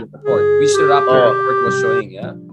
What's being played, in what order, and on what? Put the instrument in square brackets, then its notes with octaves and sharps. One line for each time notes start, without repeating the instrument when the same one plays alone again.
[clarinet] G#4
G4